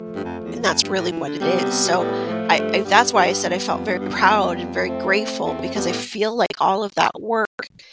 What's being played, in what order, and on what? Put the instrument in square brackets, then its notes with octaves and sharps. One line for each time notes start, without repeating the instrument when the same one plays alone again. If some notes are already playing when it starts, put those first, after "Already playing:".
Already playing: [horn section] F3 A3
[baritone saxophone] G2
F2
E2
F2
G2
A2
E3
D3
[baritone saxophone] C3 [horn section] G3 B3
[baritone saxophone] C3
C3
B2
[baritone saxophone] A2 [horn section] G3 B3
[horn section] F3 A3
[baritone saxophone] G2 [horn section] F3 A3
[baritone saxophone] G2 [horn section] G3 B3
[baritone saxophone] G2 [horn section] G3 B3
[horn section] G3 B3
[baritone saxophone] F2
G2
G2
F2
[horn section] A3 C4
[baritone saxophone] E2 [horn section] A3 C4
[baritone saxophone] F2
[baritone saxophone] F2 [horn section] G3 B3
[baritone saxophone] A2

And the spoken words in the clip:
And that's really what it is. So I, I that's why I said I felt very proud and very grateful because I feel like all of that work